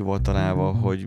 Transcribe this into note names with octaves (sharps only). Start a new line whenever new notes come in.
B1
D#3
D3
A#2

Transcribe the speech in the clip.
volt találva, hogy